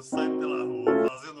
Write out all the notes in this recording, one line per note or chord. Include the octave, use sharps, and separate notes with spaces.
C4 D#4 F#4 A#4
A3 C#4 F4 A4